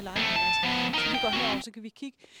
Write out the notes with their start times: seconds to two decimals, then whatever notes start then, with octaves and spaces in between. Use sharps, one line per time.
0.16 F2 A3
0.36 A5
0.63 F3 B3
0.94 D#4 A#4
1.15 G5
1.33 C4 F#4